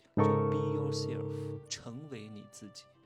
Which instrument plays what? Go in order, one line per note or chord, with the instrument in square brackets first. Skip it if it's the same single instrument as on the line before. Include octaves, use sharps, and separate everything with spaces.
[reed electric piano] G#2 C#3 D#4 A4 A#4 C#6